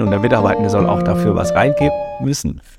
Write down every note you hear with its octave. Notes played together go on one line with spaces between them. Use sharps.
D4
A#3
F3
D5
G#5